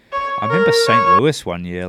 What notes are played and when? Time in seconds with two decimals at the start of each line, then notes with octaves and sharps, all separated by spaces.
0.13 C#5
0.50 A#4
0.87 C#5